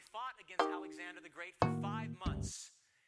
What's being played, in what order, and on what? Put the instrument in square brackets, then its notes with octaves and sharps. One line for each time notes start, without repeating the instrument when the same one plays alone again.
[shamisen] D#3 G4
[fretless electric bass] A2 D#3 A#3 [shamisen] F#4
[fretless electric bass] G#1 D2 G2